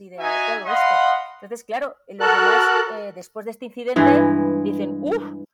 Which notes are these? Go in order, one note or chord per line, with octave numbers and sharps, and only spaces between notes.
D#4 F#4 E5 G#5
D#5 F5 F#5 B5 C6
F#4 A4 A#4 A5 F#6
G2 E3 G#3